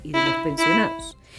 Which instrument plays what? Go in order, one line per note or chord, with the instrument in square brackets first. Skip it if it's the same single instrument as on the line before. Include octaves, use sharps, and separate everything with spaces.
[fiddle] E4
E4